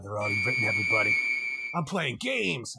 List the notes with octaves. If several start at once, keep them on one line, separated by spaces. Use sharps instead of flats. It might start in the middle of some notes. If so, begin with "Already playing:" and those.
C#7 D7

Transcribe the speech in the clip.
they're already written, everybody. I'm playing games.